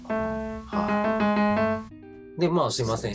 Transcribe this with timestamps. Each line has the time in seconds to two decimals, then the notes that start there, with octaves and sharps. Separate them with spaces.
0.10 A3
0.73 G#3
0.88 G#3
1.04 A3
1.20 G#3
1.36 G#3
1.56 A3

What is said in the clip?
はい。で、まあすいません。